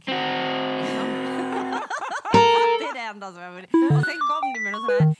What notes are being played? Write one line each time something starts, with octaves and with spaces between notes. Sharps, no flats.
C4 F#4
A4 A#4
E4
D3
F#6
D6
G5
B6
C#6
B4
D#3